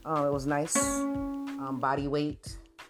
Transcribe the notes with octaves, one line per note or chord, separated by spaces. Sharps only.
C#4